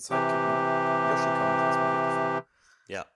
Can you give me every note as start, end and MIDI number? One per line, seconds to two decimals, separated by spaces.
0.10 2.38 48
0.10 2.38 52
0.10 2.38 67